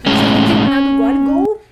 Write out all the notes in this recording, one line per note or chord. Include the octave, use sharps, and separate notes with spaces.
A2 G#3 C#4